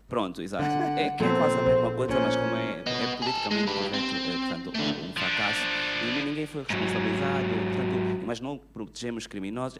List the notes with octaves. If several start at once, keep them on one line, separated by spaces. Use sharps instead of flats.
D3 F#5
A#2 F3 B3 C4 A4
A#1 C5
A#2 C#4 C5
B3 D#5
G#4 A5
G#3
G4 B4
C4
D3 A3
F3 D4
G#2 F#3